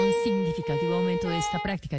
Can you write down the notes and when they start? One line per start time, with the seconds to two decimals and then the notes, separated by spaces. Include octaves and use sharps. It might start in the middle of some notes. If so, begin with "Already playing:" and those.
Already playing: A#4
0.62 A#4
1.27 G#4